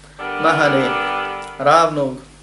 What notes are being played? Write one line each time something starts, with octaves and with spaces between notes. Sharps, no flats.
G2 B3 D4 G4 A4 A#4